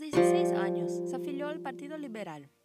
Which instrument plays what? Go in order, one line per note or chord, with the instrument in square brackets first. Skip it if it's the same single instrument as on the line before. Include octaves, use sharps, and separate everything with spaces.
[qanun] F3 G3 C#6